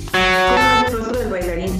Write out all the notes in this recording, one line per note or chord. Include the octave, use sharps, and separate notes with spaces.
F#3
A4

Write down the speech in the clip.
¿Cómo es el rostro del bailarín?